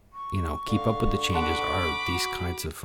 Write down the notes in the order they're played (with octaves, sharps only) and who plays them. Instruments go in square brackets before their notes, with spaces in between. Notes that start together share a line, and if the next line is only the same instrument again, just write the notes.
[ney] C#6
[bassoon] D3 [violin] F5
[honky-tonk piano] F#5 A5 C6 [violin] B5 D6
[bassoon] F#4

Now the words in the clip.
you know, keep up with the changes are these kinds of